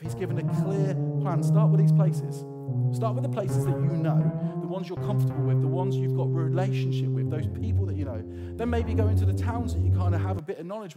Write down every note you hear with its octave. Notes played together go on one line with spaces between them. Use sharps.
A#2
D3
D#3
F3
E3
D#3
D3
C#3
D3
C#3
E3
D#3
C#3
B2
C3
C#3
C#3
E3
D#3
E3
F3
C3
C3
G#2
F2
F#2
G2
F2
E2
F2
G2
F#2
G2
F2
E2
F#2
G2
F#2
G2